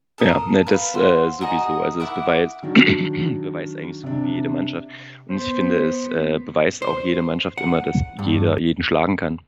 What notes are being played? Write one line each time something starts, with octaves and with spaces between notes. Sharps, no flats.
A4 A#4 D#6
B4 F5 B5
C5 F#5 C6
D#4 F#4 G#4 D#5
E4 F#5 C#6 D6
D#3 F#3 D4
C3 D4
B3 C5
C5
F#5
G2